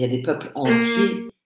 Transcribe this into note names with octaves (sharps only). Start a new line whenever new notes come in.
A#3